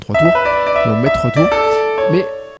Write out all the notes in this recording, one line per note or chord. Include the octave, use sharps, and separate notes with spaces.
E5
E5
B4
D5
D5
E5
E5
D5
A4
C#5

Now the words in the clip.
trois tours, qui vont mettre trois tours. Mais